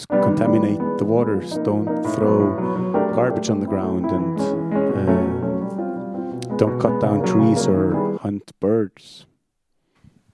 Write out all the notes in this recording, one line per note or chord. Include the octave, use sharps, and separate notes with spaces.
G3 B3 D4
D#3
G3 B3 D4
E3
G#3 B3
E3
G#3 B3
F3
A#3 D#4
F3
A#3 D#4
A2
B3
F#3
A2
F#3 B3
F#3
A3 D4 G4 A#4
F#3
A3 D4 G4 A#4
A3
C4 E4
A3
C4 E4
E3
G#3 C#4
E3
G#3 C#4
B2
F#3 A3 C#4
B2
F#3 A3 C#4
G3
C4 F4
G3
C4 F4
B2
G#3 B3
B2
G#3 B3
C#3
F#3 A#3
C#3
F#3 A#3
D#3
G3 B3 E4 G#4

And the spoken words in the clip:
contaminate the waters, don't throw garbage on the ground, and um, don't cut down trees or hunt birds.